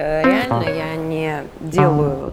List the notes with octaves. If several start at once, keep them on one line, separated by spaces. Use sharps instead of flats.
C4
A#2
C#5
D3